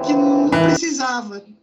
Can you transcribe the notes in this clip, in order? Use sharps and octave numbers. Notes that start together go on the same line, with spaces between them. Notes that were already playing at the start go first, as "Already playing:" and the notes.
Already playing: D#2 C#3 E3 C4
C2 C3 D#3 G#3
E3